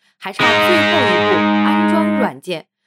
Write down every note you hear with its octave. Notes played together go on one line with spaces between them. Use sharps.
G#3 D#4